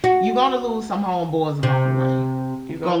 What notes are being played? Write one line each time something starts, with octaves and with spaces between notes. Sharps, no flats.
F#4
C3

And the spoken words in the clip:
you're gonna lose some homeboys along the way. you You're gonna